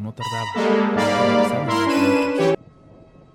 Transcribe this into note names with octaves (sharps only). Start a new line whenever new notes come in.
A#5 B5
G3 G#3 A#3 A4
G#2 G3 A#3 D5 F5 B5
E4 A#4 C6
C#4 D4 B4 D#7 E7
E3 G4 C#5